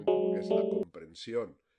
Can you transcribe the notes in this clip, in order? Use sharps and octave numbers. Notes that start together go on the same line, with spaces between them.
F#3 G#3
G3 A3